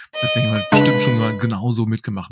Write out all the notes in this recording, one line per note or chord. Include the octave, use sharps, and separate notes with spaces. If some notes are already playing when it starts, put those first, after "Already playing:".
D#5
C#3 G#3 D4 B4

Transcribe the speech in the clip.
Das denke ich mal bestimmt schon mal genauso mitgemacht.